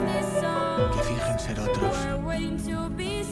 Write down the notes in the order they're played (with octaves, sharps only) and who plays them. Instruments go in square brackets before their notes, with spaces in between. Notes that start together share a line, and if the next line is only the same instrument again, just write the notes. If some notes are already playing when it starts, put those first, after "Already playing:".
Already playing: [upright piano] B2 G3
D5
D5
C#5
B4
D5
E5
B4
G4